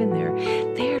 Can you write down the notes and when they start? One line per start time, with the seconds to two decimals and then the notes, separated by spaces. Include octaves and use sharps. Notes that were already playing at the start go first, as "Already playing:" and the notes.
Already playing: A2 F#3 A3 A4 B4
0.11 F#4
0.28 F#4
0.46 A4
0.80 B4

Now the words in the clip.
in there. They are